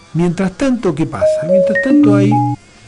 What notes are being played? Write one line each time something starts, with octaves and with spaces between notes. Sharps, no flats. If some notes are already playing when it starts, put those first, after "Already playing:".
D#5
C#5
A#6
D4
B2
G#5